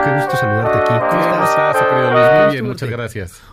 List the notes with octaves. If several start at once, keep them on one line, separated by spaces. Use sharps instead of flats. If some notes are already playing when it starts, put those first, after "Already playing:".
Already playing: A#3 D4 G4
F#4 C5 G5
A3 D4 F#4 A4 D#5
A#3 D4 G4 C5 D#5
D4 G4 A#4 D#5
D4 A4 C5 D#5 G5
F#4 A#4 D#5 F#5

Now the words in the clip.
Qué gusto saludarte aquí. ¿Cómo Qué estás? querido Luis. Muy bien, muchas gracias.